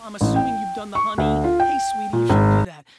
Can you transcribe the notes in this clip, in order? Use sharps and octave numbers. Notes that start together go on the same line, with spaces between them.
A1
G5
C#6
D2
F4
G5
A#2
G#1